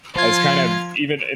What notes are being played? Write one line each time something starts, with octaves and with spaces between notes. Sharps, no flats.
F3 F4 G#6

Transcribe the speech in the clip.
has kind of even